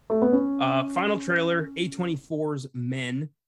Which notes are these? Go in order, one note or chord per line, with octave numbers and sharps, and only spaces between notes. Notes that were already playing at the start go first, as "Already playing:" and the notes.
A3
B3
C#4